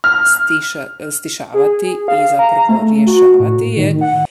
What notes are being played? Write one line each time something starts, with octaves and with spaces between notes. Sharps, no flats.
F6
G#4
F5
A#5
A3
F#4
A2
D#3
F#5